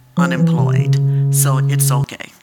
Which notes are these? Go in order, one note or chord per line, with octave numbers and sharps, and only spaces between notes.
F3
E3
C3
C#3